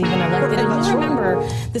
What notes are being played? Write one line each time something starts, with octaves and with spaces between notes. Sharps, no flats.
D3 A#3 F#4 G#4 A#4